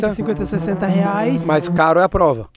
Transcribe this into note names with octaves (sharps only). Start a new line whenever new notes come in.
D3
E3
F#3
F3
E3
F3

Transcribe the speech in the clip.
40, 50, 60 reais. Mais caro é a prova.